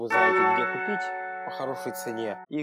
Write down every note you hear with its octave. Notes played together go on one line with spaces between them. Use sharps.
F#3 F#4 A4